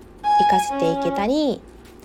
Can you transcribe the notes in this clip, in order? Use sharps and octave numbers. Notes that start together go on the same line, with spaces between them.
G#5
C#4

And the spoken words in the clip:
生かしていけたり